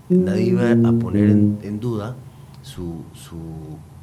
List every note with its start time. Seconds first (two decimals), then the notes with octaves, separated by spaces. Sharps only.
0.10 F#3
0.61 A#2
1.13 G#2